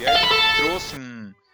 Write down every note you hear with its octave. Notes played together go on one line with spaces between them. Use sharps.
F5
A4
B5
A4